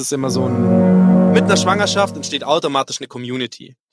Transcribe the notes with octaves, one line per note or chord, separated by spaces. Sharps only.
G#2 D#3 F#3 A#3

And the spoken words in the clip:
ist immer so ein, mit einer Schwangerschaft entsteht automatisch eine Community.